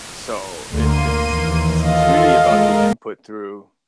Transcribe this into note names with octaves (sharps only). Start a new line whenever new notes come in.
D2 D3 A#3 C6 D#7
D#2 E3
F4 A4 D#5 F5
G#3 A#4